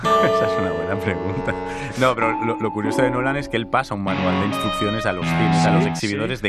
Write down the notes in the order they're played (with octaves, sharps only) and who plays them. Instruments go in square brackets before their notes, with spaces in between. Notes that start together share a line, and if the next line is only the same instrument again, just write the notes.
[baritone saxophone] F#2 [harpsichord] A3 [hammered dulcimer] D5
[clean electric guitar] D#4 G#5 A5
C#4 E4 F#4 C#5 G5 A5
[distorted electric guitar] F#2 C#3
D#5
E2